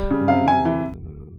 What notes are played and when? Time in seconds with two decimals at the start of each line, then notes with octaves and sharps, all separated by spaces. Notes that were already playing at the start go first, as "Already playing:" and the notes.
Already playing: G3
0.11 C#3
0.28 C3 F5
0.46 C3 G#5
0.65 E3